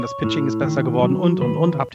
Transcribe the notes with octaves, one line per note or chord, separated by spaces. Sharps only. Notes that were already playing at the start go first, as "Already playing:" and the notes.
Already playing: C#5
A2
D#3
F#3
D#3 B4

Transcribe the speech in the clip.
das Pitching ist besser geworden und, und, und. Habt